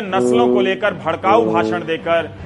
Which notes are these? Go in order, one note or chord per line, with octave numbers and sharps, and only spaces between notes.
B2
A2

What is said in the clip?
नस्लों को लेकर भड़काऊ भाषण देकर